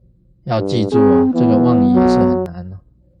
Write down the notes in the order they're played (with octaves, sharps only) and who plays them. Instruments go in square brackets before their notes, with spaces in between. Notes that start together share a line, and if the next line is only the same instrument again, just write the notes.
[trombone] G2
[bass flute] C4 [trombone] G#4
[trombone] E3 [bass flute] B3
[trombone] F#3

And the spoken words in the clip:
要记住哦，这个妄语也是很难哦。